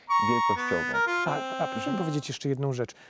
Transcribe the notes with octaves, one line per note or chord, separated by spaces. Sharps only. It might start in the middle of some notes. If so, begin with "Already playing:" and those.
A#5 C#6
B3
A#4
F4
C4